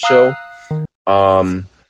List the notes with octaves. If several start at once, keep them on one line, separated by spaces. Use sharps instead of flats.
F5 A#5 D#6 E6 F#6 C7
D#3